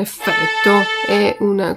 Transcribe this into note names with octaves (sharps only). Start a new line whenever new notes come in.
A4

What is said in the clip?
effetto, è una,